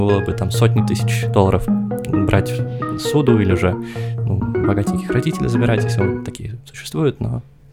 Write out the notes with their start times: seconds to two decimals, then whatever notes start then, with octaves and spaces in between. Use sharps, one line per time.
0.09 A#2 G#4
0.32 A#2
0.54 A#2
0.78 G#3
0.99 A#2
1.23 A#2
1.46 A#2
1.68 G#3
1.91 B2
2.13 D#4
2.36 B2
2.59 B2
2.82 D#4
3.05 B2 A#4
3.28 A#3 G#4
3.50 B2 F4
3.72 A#3
3.96 A#2
4.18 A#2
4.42 A#3
4.55 F#4
4.64 D#4 F4
4.87 F#3
5.10 D#4 F#4
5.33 F#3
5.55 B3 G#4
5.78 A#2 G#4
6.01 B3 F#4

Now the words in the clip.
было бы там сотни тысяч долларов брать суду или же ну, богатеньких родителей забирать, если такие существуют, но